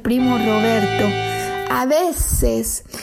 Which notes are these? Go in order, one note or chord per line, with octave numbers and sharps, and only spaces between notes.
A1 G4 F#5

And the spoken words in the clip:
primo Roberto, a veces